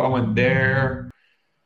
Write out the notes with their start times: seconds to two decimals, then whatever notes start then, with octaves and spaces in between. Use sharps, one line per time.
0.11 A2 B3
0.21 F#3
0.33 A1 F#3
0.48 E3
0.55 A2
0.62 F#3
0.76 E1 B3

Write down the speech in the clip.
I went there.